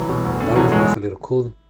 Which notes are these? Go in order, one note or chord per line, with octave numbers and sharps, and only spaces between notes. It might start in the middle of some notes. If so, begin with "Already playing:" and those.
Already playing: C2 E3 F#3
B2
D2
D3
F3
B2 E3 F#3
F#3 G#3